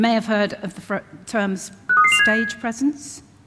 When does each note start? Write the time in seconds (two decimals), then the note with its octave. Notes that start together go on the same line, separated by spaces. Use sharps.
1.89 F#6
1.97 D#6
2.04 C7
2.12 F7
2.19 G#6